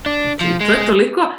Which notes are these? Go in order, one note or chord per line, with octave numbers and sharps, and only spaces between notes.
D4
F3
G#3